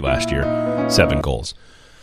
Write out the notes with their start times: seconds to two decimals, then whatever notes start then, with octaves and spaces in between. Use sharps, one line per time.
0.07 A#2 E4
0.42 A#2 D#4
0.66 B3
0.77 A#2 C#4
0.95 D#4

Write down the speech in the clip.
last year, seven goals.